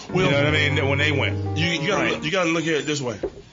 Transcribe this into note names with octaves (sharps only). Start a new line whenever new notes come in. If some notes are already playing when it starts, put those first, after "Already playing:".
G2 D#3
D#4
A#2
C4
F2
G2 C3
F2
G3
D#3
G#3
D#3
G4
C#4
C#3
D#2
A#3